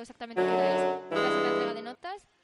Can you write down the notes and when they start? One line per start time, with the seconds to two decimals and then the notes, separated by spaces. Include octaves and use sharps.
0.37 F#2 D3 F#3
1.10 G2 E3 G#3